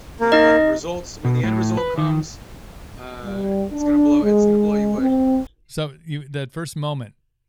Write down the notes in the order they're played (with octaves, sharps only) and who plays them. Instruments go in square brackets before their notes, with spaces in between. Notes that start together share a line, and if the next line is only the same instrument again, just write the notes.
[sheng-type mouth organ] A#3
[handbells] D#4 D#5
[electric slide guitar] B2
A2
B4
D#3
[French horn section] G3
D4
G#3
C4